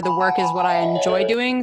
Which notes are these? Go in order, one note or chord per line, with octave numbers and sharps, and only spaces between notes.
G#5 B5
F#5 A5
G#5 B5
F#5 A5
E5 G#5
D#5 F#5
C#5 E5
A4 C#5